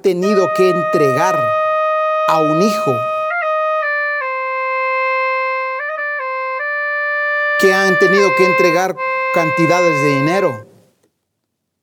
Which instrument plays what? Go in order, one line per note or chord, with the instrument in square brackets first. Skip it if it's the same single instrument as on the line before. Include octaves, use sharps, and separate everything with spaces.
[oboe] D#5
F5
D#5
D5
C5
D5
D#5
D5
C5
D5
C5
C5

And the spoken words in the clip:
tenido que entregar a un hijo, que han tenido que entregar cantidades de dinero